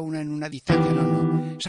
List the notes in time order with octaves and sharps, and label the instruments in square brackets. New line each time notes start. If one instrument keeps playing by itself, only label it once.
[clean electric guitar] D#3 E3 B3 G4